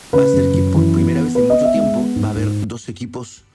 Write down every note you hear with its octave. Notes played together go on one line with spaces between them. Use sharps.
C#3 B4
F#2
F#2
E3
B3
B3
B3 B4
D#5
B3
E5
G#3
E5
B3
G#2
G#2